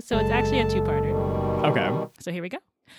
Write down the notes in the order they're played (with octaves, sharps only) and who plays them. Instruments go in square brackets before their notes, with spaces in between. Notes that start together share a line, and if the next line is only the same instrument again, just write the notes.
[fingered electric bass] F#1 G#3 [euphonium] A4 [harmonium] A5
[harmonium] B2 D#3 G3